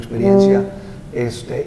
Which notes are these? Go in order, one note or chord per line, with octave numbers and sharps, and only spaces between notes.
G3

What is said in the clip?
experiencia este,